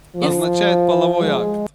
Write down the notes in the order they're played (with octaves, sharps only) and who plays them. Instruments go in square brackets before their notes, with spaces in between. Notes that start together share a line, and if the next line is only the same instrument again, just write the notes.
[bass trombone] F3
G#3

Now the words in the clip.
Ist- означает половой акт.